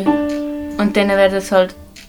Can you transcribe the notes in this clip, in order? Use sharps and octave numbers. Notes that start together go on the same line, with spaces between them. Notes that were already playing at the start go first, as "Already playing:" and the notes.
D4 A5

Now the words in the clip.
Ja. Und dann werden es halt